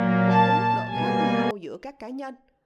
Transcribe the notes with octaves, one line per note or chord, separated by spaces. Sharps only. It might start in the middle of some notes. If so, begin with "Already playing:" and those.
Already playing: A#2 F#3 A#3
A5
B2 G3 A#3 G#5